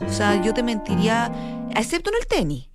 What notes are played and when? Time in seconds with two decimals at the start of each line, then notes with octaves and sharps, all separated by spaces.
0.01 G2 G3 E4 F4 A4 D#5
0.28 D4 F4 D5 D#5 G5
0.88 C3 F3 A#3 G#5
1.13 E3 G#3 A#3 C4